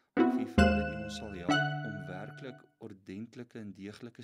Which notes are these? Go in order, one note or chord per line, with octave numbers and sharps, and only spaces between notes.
B3 C4 E4 F#4
D#2 G#3 C5 F5 F#6 E7
D3 E5 F#5 F#6